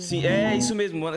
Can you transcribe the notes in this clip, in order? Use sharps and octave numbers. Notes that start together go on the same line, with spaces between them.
C#3
E3 A3 E4
B2 G#5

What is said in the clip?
Sim, é isso mesmo, mano.